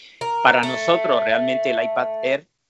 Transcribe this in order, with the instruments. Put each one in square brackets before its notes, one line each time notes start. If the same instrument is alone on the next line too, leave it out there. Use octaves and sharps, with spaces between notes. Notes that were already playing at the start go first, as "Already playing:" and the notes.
[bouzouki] A#4
A3